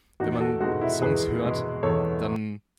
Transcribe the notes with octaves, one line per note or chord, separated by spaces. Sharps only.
E2 D#4 F#4
F#4 A4
B2 G#3 D#4 F#4
E4
E2 G#4 B4
B2 G#3
E2 A4 C#5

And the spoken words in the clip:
wenn man Songs hört, dann